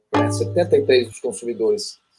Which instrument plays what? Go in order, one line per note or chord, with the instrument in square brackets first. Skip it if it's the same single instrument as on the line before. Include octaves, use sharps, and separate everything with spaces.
[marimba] G#2 [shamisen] D4 G#4 D5